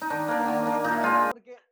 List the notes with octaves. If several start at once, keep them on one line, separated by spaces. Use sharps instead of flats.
D#4
D#3 D4
A#3 D4
D#3
A#3 D4
A#2 D#4
G#3 D4 F4